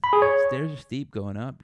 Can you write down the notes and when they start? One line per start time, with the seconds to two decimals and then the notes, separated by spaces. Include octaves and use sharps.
0.04 B5
0.13 G#4
0.22 C#5